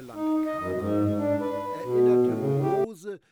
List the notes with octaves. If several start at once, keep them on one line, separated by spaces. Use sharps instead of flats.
D#4
D#5
F#2
G#2
G#2
D4
B4
B2
A2
C#3
G4